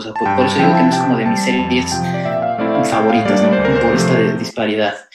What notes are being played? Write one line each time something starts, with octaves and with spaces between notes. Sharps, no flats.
A5
G2 G5
A5
F3 C4 E4 G5
A5
C3 G5
G3 C4 A5
F2 A5
C3 F3 G5
D5
A#2 E5
F5
A3 C4 E4 D5
F5
A2 G5
F5
G3 A#3 D4 D5
D5
C5
D2
A#4
C5
C3 F3 A3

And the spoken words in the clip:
O sea, por, por eso digo que no es como de mis series favoritas, ¿no? Por esta disparidad.